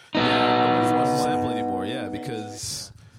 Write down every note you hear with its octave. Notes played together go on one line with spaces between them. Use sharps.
B3 D#4